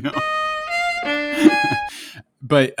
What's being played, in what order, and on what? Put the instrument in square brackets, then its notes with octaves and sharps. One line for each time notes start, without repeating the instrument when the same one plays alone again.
[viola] D#5
F5
D4
G#5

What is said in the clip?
know. but